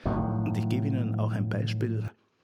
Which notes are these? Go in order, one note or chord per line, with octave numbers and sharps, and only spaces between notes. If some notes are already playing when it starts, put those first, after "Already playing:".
A2 D#3 F3 F#3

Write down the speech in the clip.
Und ich gebe Ihnen auch ein Beispiel,